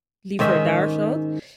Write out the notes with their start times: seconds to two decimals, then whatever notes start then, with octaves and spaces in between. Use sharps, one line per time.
0.39 G#2 D#3 C#4 E5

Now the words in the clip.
liever daar zat.